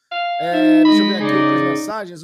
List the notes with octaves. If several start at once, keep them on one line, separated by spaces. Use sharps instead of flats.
F5
D#4 E5
G#3 D#5 B5
C#3 D#4 G#4 D5